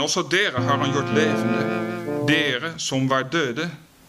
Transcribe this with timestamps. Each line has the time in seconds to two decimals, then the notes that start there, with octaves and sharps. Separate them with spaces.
0.57 A#2 F3 C4
1.12 A2 A3
2.07 D3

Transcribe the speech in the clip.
Også dere har han gjort levende, dere som var døde